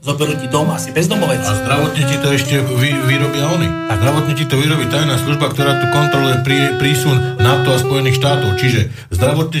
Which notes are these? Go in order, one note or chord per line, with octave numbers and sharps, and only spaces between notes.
C4
C4
C#4
C#4
D4
E4
D#4
E4
E4
F4
F#4
F4
F#4
F#4
G4
F#4
F#4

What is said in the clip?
zoberú ti dom, asi bezdomovec. A zdravotne ti to ešte vy, vyrobia oni. Tak. Zdravotne ti to vyrobí tajná služba, ktorá tu kontroluje prí, prísun NATO a Spojených štátov. Čiže zdravotne